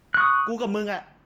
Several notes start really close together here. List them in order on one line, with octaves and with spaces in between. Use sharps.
F#6 C#6 D#6